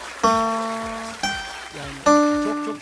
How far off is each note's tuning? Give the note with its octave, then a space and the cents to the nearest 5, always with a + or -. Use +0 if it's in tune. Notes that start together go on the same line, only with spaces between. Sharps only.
A3 +40
G5 -15
D4 +10